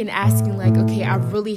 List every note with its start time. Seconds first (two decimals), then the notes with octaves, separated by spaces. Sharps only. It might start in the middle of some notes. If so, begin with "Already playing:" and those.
0.23 A2
0.64 A2
1.03 B2